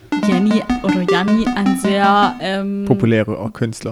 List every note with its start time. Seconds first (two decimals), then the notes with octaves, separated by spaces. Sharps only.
0.12 D4
0.23 G#3
0.32 B3
0.51 G#3
0.70 B3
0.89 D4
1.08 G4
1.28 G#3
1.47 B3
1.66 C4
1.85 G#3
2.04 G#3
2.23 B3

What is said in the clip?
Jenny oder Janni ein sehr ähm, Populäre auch Künstler.